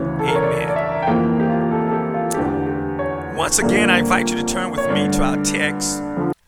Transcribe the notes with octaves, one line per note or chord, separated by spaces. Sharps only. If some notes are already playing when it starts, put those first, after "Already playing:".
Already playing: D2 C#3 E3 C#5
A4
A#4
C#5
D5
D5
E5
G5
F2 E3 A#3 F5
G4
F4
G4
A4
A4
G4
F4
E2 D3 A3 G4
G4
C#5
F2 D3 G3 A#3
C#5
G2 D3 A3 D5
D3 F3